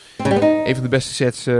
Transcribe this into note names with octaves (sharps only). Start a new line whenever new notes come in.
C4
C#3
G3
B3
D#4